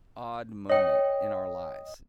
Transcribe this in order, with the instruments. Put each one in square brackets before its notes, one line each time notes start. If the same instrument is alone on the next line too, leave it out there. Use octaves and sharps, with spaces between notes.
[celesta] C#5 G5 [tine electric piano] D#5